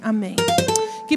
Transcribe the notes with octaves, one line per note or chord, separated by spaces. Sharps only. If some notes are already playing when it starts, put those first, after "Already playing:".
A#4
F5
C5
A4